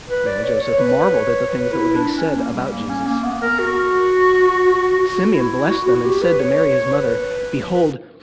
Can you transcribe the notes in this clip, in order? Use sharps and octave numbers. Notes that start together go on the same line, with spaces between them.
B4
D5
C#5
C#5
B4
C#5
B4
E4
D4
C#4
A#3
G3
A#3
C#4
A#3
B3
A#4
F#4
F#4
E4
F#4
F#4
G4
B4
C#5
C#5
C#5
B4
B4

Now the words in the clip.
Mary and Joseph, marveled at the things that were being said about Jesus. Simeon blessed them and said to Mary, his mother, Behold,